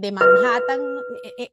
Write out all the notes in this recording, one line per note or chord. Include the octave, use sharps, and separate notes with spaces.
B4